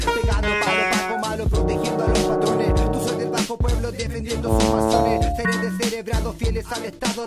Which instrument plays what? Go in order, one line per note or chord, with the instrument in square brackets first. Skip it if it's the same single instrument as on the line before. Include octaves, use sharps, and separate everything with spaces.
[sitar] A#4
G#3
F#3
[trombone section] D3 D#3 F#3 F#4
[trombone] A2
[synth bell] F5
F#3 A#6